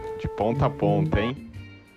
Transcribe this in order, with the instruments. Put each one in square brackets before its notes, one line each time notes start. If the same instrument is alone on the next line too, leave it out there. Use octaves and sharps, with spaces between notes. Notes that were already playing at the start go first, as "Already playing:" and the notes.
Already playing: [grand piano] A4 A5
[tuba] C#3
D#3
[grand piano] C#4 C#5